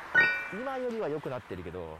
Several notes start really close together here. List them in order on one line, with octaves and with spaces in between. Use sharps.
F#6 A#6 D7 E7